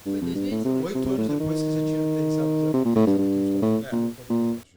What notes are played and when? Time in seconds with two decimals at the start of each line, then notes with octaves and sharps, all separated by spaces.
0.06 G2
0.21 F2
0.35 G2
0.51 A2
0.65 C3
0.95 C3
1.06 C3
1.17 A2
1.28 D3
1.40 D#3
2.73 C3
2.85 A#2
2.96 A2
3.07 G2
3.18 G2
3.62 A2
3.92 A#2
4.30 A#2